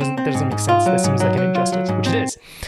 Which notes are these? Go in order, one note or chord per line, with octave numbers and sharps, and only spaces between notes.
C4
C4
G#2
G#2
F4
F#3
G#2
F#3
F#3
F4
F#3
G#2
C4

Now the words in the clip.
doesn't, that doesn't make sense. That seems like an injustice, which it is.